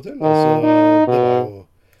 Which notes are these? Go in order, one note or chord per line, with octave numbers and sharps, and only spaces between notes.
D#3
D#4
B2